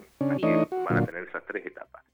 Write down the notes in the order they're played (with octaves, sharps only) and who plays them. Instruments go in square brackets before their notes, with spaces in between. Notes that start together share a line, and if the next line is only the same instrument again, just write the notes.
[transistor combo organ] C#3 C#4 D4
E3 A3 D4 D#4 C#5 D#5
F#4
A#2 D3 F#3 F4